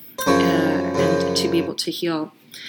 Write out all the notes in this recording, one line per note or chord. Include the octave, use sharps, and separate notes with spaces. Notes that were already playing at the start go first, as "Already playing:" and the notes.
C5
F#2 C#3 F3 C#5
F#2 C#3 F3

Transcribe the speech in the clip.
uh, and to be able to heal.